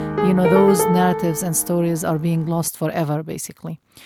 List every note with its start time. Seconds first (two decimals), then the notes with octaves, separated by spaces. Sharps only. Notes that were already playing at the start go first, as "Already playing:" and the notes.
Already playing: D#2 D#3 G#3
0.18 G#4
0.45 A#4
0.55 A4
0.68 G#4
0.79 A4